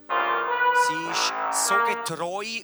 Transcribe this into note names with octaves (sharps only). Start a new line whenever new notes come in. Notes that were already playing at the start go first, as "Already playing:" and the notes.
A1 C#3 G3 F4 A#4 C5
B4
A1
A#3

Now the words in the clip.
Sie ist so getreu